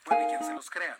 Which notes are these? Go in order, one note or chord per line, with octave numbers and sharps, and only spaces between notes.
D#4 A#4 F5 G#5
D#4